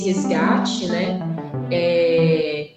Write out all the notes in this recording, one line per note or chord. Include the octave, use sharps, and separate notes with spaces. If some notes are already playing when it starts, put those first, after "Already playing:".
Already playing: G3
D4
A3 C4
B3
A3
F#3
E3 A3
D3
C3 B3
C4
E3